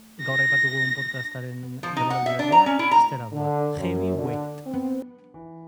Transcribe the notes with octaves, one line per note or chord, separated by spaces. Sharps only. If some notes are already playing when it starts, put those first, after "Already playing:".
A#6
F3
D#4
F#5
E5
D4
A#5
C#4
E4
A#5
D3
F#2
D3
C4